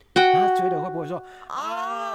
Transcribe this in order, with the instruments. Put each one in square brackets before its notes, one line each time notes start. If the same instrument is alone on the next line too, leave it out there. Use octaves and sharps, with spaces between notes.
[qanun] F#4 F#5 G5